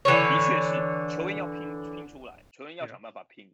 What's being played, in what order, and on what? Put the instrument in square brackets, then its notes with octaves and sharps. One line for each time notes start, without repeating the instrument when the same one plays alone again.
[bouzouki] D3 E3 C#4 C#5